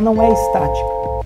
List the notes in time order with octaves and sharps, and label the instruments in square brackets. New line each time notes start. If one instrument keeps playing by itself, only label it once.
[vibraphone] A4 C5 F5 G#5 A#5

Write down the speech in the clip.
não é estática.